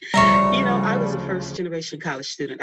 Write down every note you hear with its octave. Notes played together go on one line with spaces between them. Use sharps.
D2 C#3 F3 G3 C#5 E5 A#5